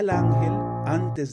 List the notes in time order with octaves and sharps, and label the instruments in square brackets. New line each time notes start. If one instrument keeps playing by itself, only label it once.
[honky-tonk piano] A#1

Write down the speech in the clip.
el ángel, antes